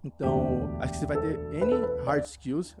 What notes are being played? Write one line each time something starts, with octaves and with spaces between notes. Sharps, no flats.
E1 D2 D3 A3 D4 G4
A4
B4
A4
B4
D5